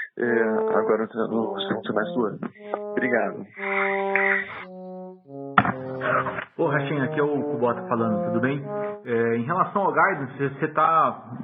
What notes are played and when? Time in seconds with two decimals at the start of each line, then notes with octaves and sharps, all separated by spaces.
0.24 A3
1.25 G3
1.92 F3
2.58 G#3
3.59 G3
4.60 F#3
5.27 C#3
5.60 C3
6.61 C#3
6.95 D#3
7.28 D3
7.62 F#3
7.96 F3
8.62 G#3